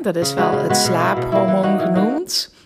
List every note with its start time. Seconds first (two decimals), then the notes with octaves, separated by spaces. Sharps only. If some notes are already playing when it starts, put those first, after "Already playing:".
0.22 C#3
0.38 G#3 B3 F#4
0.53 C#3
0.69 G#3 B3 F#4
0.85 B2
1.00 A#3 E4
1.17 B2
1.32 A#3 E4
1.48 E3
1.63 A#3 D#4 F#4
1.80 E3
1.95 A#3 D#4 F#4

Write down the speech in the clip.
Dat is wel het slaaphormoon genoemd.